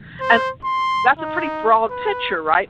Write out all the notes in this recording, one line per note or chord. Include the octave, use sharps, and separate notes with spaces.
C5
C6
D#4
B4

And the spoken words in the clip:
That's a pretty broad picture, right?